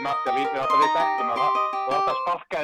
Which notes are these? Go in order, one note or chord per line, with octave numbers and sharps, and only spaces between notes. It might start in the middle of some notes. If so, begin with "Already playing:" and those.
Already playing: A#4
D#5
G4
A#4
D#5
C6
D#4 A#5
G4
D#5
G4 C6
D#5
G4
G4
C5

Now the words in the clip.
að lítið alltaf við þekkjum að það þú þarf að sparka